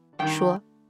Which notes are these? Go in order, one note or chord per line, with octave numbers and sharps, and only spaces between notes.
G2 D#3 G5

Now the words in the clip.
说